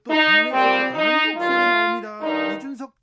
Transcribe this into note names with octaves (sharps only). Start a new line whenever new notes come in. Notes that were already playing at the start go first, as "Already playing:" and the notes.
D#4
A#2 G3 C4
D#4
G2 D#3 G3 F4
G2 D#3 G3 D#4